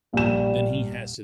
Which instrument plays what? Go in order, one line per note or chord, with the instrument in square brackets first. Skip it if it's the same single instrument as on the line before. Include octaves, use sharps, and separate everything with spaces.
[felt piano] A#1 E7 [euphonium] G3